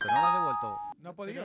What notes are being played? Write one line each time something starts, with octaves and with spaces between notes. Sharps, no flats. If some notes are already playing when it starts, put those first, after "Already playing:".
G6
G#5
A#5
D#6